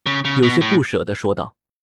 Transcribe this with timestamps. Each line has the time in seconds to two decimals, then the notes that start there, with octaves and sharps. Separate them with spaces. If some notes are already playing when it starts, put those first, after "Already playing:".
0.06 C#3
0.25 C#3
0.43 B2
0.61 A2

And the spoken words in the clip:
有些不舍的说道